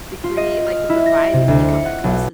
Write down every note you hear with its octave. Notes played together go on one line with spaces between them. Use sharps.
F4
D#5
F6
E4
A#6
C3
D2
C#7
F#5
B1